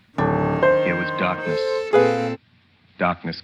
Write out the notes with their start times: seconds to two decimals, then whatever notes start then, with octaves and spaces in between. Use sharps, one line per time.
0.18 D1 D#3 D4
0.63 C5
1.41 A4
1.93 A#2 C4 G#4 A4 B4 F5